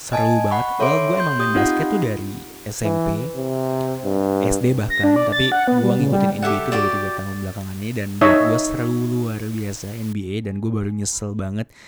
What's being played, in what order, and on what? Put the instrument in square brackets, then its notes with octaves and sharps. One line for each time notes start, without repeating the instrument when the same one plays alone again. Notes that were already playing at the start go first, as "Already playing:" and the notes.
[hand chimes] D#5 G#5 A5
F#5 B5 C#6
A4 C#5 E5 C6 D6 D7
C6 G6
G4 D#6 G6
C4 D#4 F4 G4 F#5
[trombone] E3
C3
G2
[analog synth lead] A#6
D4
D5
A6
F#5
B3
G3
C#3
G3
[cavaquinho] G4 A4 E5 F#5
F#4 G4 D5
[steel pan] D#4 C#5 D#5 E5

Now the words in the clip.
seru banget. Well gue emang main basket tuh dari SMP SD bahkan tapi gue ngikutin NBA itu baru tiga tahun belakangan ini dan buat gue seru luar biasa NBA dan gue baru nyesel banget